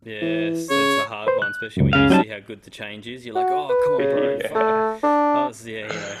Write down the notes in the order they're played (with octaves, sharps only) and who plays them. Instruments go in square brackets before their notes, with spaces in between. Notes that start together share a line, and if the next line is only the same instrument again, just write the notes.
[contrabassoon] E3
[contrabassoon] C#3 [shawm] C#5
[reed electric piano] B4 C5
F#6
C#2 F#2
[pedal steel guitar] C#3 F5
[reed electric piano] F#3 G3 D#4 [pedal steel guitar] C#4 G5 A5
[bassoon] F#4
B4
C#3
A3
D4